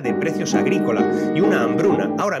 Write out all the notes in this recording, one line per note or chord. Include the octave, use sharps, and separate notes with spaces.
D3 G3 A#3 D#4 F#4
D3 G3 A#3 D#4 F#4
D3 G3 A#3 D#4 F#4
D3 G3 A#3 D#4 F#4
E3 A3 D4 G4